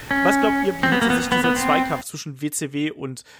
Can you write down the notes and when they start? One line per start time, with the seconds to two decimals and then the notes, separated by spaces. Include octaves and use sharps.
0.11 C#4
0.83 C4
0.92 B3
1.02 A#3
1.10 B3
1.32 B3
1.44 B3
1.56 C4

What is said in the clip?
was glaubt ihr, wie hätte sich dieser Zweikampf zwischen WCW und